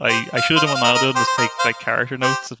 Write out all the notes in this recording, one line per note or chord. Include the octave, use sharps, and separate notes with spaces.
G4 C5
F5
C5 F5
D#5
F5
A#4 D#5
A#4 D#5
G4 C5
C5
A#4 D#5
C5 F5
G4 C5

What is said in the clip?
I, I should have done what Niall did and just take like character notes of